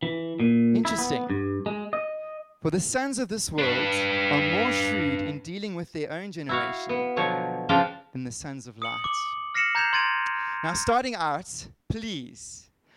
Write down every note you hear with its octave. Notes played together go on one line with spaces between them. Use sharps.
E3
A#2
E4
B3
G2
G#3
D#5
D4 B4
E4 F#4 F5
B3
B2 D3 F3 F#3 C#5
C#3 F3 D4 C5 F5 G5
D#6 C#7 F#7
D6 F#7
F6 A#6 C7 C#7 E7 F#7
A#5 G6 G#6 C7 E7 F7
C6 G#6 A6 D7 D#7 F7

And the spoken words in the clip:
Interesting. For the sons of this world are more shrewd in dealing with their own generation than the sons of light. Now, starting out, please,